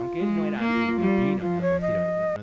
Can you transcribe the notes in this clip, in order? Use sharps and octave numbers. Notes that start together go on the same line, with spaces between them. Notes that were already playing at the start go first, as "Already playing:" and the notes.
Already playing: F4
G#3
A#3
D#4
F4
F4
G3
F3 F4
C#5
D#5